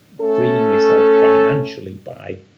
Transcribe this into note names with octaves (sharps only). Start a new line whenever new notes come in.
A3 C#4 A4